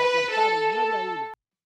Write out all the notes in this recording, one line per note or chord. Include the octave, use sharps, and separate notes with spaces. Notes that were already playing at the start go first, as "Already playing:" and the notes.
Already playing: B4
A4
A4